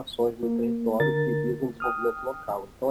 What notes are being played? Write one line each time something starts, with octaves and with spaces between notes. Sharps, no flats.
A#3
D3 A#4 A6
G5 D#6 F6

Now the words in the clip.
ações no território que visam o desenvolvimento local. Então,